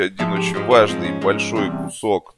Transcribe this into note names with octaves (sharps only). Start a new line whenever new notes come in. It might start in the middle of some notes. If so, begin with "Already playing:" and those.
G#2 F3 G#3 E5
G4
G#2 F3 G#3 G4
F4
G#2 F3 G#3 C4
C#4
G#2 F3 G#3
E2 C3 G3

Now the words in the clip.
один очень важный и большой кусок